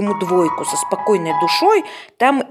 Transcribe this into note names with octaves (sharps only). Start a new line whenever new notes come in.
A#5 C#6
B5 D#6
B5
A#5 C#6
G#5 B5
G#5 B5
G#5 B5